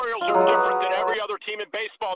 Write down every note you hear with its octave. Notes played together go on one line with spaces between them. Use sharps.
F4
G#3
F#3
F#4
B3